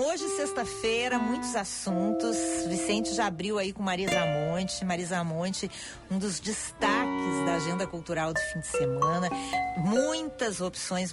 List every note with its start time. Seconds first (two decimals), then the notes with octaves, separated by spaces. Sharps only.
0.17 G4
1.10 B3
1.88 E4 C5 E5 F5
4.07 D5 F5
6.81 F#2 C#4 F#4 A#4 B5
8.36 D#5
8.74 B4
9.02 C#6
9.31 C#4
9.53 F#5
9.96 C5